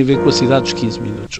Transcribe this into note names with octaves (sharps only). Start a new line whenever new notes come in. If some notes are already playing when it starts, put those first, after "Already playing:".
G2 F3 A#4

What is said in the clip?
a ver com a cidade dos 15 minutos.